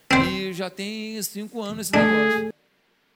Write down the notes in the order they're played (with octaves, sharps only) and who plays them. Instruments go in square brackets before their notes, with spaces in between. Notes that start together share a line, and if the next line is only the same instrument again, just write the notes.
[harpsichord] C4 C5
[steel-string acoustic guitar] A3 [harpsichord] D4 [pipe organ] G#4